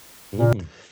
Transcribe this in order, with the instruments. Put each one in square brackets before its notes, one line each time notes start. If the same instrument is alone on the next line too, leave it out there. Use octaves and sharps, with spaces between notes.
[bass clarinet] A#2